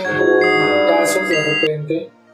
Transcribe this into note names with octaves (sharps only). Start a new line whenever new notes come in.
G#2 F#4 G#6
D#6 C7
G2 G#4 B4
B6 F7